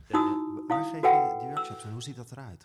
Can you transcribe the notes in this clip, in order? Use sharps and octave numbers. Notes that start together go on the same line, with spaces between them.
D#4 E4 F#4 D#6 E6
E4 F5 D#6
F#4 A4 B4 F#5 G5
E6